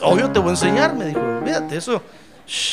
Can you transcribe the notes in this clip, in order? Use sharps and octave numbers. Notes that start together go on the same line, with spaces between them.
C#3 G#3 C#4 G#4
F2
C#3 G#3 C#4 G#4
D#3
A#3 F4
D#3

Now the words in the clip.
Oh, yo te voy a enseñar, me dijo. Fíjate, eso.